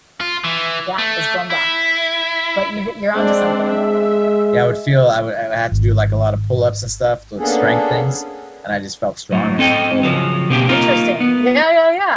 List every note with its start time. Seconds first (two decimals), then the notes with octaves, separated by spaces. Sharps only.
0.20 F4
0.44 E3
0.98 A3
1.50 E4
3.15 G#3 C4 D4 D5
3.69 E5
5.72 G#1
7.39 A#3 B3 C#4 D4 G#4 A4
9.32 A2 F#3
9.59 C4 A4 D#5 G5
10.03 C#3 F3 F#3
10.49 B2 A#3 C4 G4
10.69 A#3 D#4 F4 A#4
11.20 B3